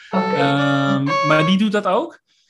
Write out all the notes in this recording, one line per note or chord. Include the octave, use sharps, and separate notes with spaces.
A4
D5
C#5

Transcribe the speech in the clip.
Okay. Um, maar die doet dat ook?